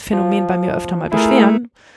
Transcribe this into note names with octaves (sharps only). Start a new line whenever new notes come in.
F3
A3 E4 G#4 A#4